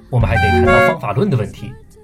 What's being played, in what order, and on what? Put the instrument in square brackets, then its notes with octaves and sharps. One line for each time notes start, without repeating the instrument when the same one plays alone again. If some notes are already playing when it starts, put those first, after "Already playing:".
[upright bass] F2
[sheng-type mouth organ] G5
[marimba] F#3 A#3 F#4
[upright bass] C#3 [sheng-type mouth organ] C#5 F5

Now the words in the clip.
我们还得谈到方法论的问题。